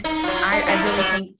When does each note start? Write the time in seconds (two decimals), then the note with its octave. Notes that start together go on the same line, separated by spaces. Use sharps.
0.04 D#4
0.24 F#3 F4
0.52 D4
0.67 F3 D#4 E4
0.86 A#3
0.98 F#3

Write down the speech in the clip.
I, I really think